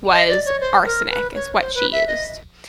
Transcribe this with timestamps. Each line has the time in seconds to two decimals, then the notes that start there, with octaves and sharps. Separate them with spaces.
0.13 D#5
0.29 D5
0.45 C#5
0.61 C5
0.85 A#4
1.10 B4
1.35 C#5
1.59 C5
1.75 B4
1.92 E5
2.07 D#5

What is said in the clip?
was arsenic, is what she used.